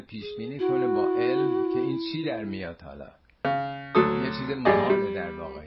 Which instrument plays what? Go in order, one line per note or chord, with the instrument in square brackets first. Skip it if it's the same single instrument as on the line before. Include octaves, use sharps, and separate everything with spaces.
[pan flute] G#4
[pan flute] E4 [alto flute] F#4
[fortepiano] C#3
D2 F#3 A4 D#6
A#1 G3 G4 G#4 D5 D#5
G3